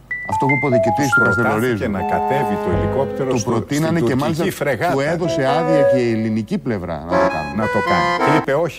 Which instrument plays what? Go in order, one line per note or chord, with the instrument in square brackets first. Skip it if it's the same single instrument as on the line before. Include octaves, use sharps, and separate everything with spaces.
[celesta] B6
A5
C7
E5
G#5
F6
[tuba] G#3 [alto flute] F#5 [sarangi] A5
[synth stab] G#1 G2 [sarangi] C4 [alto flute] B4
[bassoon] E4
B3
[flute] C#5
[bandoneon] F3 F#3 C#4 E4 F4
G#5
B4
F3 F4 B5 C6
B3 C4 E4 A4 A#4